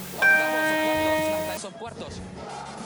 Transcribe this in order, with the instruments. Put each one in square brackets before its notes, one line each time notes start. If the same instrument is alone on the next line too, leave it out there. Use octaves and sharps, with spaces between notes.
[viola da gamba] D#4 [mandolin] G5